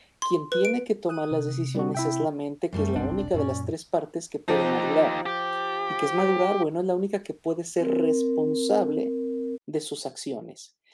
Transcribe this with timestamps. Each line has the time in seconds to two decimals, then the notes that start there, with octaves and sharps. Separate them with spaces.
0.22 C6
0.52 B4
0.65 D7
1.09 D#6 F#6 D#7
1.31 C3
1.75 G3 C4 F#4
1.95 C3 E4 E5 G5
2.73 F#2 G3 A3
2.96 F1 B1 C4 D4
3.18 D5
3.34 F#2 A#2 C#4
4.48 F3 D#4 G4
5.26 G4
7.80 C4 A#4